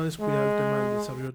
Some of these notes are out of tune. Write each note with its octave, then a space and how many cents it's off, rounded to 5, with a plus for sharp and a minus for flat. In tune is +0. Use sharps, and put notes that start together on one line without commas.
G#3 +0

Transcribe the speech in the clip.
ha descuidado el tema del desarrollo